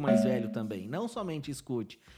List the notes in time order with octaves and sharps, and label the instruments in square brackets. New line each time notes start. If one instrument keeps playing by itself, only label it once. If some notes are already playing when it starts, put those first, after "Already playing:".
[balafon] G#3 A#3 C#5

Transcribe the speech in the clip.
mais velho também, não somente escute.